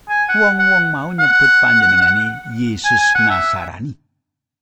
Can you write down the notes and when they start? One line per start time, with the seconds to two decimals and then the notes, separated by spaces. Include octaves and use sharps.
0.09 G#5
0.29 F#5
0.59 F#5
1.20 F#5
2.85 G#5
3.00 G#5
3.15 F#5
3.30 E5